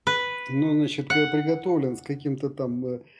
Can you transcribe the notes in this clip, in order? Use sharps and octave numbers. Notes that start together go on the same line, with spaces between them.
B4
F#5